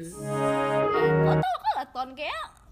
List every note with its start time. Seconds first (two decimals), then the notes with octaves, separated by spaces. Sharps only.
0.13 C#3 G#3 D#4 G#4
0.82 G#4
0.94 D#2 D#3 F#3 C#4 F#4 A#4